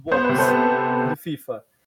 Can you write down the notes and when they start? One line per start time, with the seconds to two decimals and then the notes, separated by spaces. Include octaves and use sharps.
0.12 B3 C5
0.25 C3 B4
0.38 A4 C5
0.48 B3